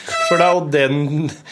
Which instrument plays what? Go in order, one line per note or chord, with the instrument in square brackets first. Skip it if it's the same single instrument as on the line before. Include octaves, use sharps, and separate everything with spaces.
[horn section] E5